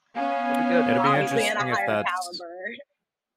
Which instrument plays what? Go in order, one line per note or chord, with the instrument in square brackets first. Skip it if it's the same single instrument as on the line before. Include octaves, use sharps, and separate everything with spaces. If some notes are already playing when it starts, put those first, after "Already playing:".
[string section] B3 C#4 [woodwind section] F5 G#5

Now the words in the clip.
It'll be good. It'll be obviously interesting if that's caliber.